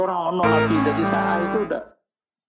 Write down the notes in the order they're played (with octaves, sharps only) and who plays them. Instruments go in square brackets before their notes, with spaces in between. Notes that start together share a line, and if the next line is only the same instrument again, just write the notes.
[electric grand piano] A1 A2 D7 [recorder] A#4
[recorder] C#4
G3